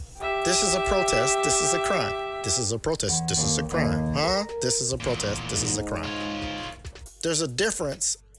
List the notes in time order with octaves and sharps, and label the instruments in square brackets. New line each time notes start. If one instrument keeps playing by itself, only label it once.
[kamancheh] G4 E5
[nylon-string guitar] E2
D#2
D#2
A#4
[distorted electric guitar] E2 A#2
[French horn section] G#2
[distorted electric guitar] F4 C#5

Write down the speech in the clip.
this is a protest this is a crime this is a protest this is a crime huh this is a protest this is a crime there's a difference